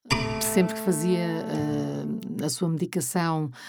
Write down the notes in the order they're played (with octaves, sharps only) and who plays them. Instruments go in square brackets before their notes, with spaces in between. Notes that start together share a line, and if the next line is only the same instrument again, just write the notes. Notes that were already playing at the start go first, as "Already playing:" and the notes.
[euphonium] A3 [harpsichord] A#5 B5 D6